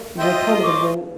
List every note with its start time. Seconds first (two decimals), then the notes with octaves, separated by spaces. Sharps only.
0.18 F4 C5 D#5 E5 G5
0.63 C5 C#5 D6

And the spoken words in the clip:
ils vont, prendre, ils vont